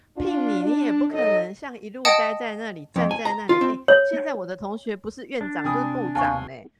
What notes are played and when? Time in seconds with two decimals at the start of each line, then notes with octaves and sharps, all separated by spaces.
0.17 D4 F4
0.63 D4
1.11 F#3 D#4 A4 D#5
2.05 D#5 F#5 G5 A5 D#6
2.96 F2
3.11 G#5
3.25 A#5
3.49 F4
3.61 C4
3.88 C#5
5.41 D4
5.64 C3 G4 A#4 G#5 B5 D#6
6.15 D#2 C3 C#5 F5 G#5 A5 C#6